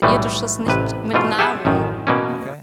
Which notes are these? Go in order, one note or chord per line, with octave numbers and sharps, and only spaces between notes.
B1 A2 E3 G3 A3
A1 C3 B4
G#2 B2 A3 F4
G4 G#4 E5 F#5 G#5 A5
A1 F#2 D#3
B2 A#3 C#4